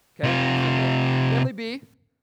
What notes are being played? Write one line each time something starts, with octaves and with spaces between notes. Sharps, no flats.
C3 F4